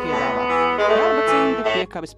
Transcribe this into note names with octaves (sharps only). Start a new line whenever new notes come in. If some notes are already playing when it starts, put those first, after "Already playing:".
Already playing: G#3 B3
A2
E3
G#3
A2 A3
E3
A2 A3